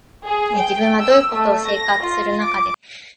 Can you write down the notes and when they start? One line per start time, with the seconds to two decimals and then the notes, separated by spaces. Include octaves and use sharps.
0.24 G#4
0.56 G5
0.99 E6
1.33 A3
1.67 A#6
2.03 F4
2.42 D6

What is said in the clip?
自分はどういうことを生活する中で